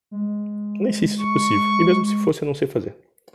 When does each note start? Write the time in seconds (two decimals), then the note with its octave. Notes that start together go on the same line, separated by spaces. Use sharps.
0.11 G#3
1.21 C#6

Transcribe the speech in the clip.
Nem sei se isso é possível. E mesmo se fosse, eu não sei fazer.